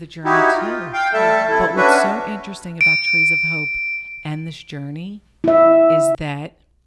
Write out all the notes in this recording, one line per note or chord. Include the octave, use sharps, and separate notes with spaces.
D#4 E4 F#4 G4
F4
F5 G5
G3 A3 A4 E5 A5
C3 E4 A4
C#4 D4 F#4 B4 E5
D7
E4 E5